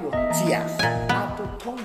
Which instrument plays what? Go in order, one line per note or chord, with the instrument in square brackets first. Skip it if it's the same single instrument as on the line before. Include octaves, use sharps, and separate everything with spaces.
[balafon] B3 [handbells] D#5 E5
[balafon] E3 A#3 A#5
[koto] A#2 G#5
B3